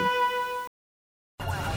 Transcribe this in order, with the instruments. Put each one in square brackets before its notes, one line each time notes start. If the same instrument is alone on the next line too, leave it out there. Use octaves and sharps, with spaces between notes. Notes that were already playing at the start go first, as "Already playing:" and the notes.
Already playing: [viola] B4